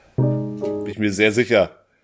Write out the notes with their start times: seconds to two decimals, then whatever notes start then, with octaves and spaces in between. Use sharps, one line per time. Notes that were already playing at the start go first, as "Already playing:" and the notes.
0.18 C3 G#3 D#4 G#4 D5
0.61 G#3 D#4 G#4 D5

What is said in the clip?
Bin ich mir sehr sicher.